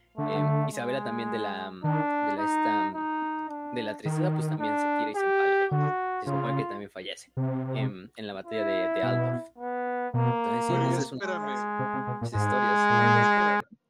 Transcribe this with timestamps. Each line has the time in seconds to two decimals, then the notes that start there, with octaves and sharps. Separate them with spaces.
0.18 D3 A3
0.73 G#3
1.84 D#3 D4
2.39 D#4
2.95 D#4
3.49 D4
4.05 D#3
4.60 D4
5.16 G4
5.71 D3 F#4
6.26 C#3 F4
7.37 C3
8.47 E4
9.03 B2
9.58 B3
10.14 B2 A#3
10.69 C3
11.24 G#3
11.79 C3
11.93 C3
12.07 B2
12.21 A#2
12.35 G#2 G#3
12.90 A#2